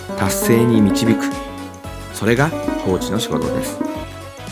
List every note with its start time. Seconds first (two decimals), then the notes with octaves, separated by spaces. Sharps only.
0.09 G3
0.26 G3
0.42 G#3
0.58 A3
0.74 C#4
0.90 C#4
1.06 C#4
2.52 D4
2.68 D#4
2.84 D4
3.00 B3
3.16 A#3
3.33 B3
3.48 C4
3.65 D4
3.81 D#4